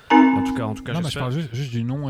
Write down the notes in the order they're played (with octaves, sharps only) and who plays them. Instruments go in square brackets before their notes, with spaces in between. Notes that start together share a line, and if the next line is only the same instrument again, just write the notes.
[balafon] C4 D#4 A#4 G#5 A#5